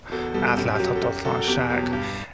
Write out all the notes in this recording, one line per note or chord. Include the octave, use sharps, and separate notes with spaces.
E2 F#4 A4
B2 G3 F#4 A4
A4
F#2 G4
G4
F#3 F#4
A4
F#2 G4
F#3 F#4 A4
E2 G4
B2 F#3 G4
G2 G4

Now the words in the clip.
átláthatatlanság,